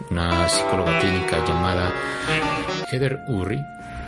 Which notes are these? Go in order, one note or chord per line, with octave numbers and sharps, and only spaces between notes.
E4
G2
E3
F#4
A#2
C#3
D#3
D4
F#3